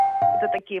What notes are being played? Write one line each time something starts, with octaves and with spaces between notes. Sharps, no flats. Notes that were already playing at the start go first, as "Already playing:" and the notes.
Already playing: G5
F5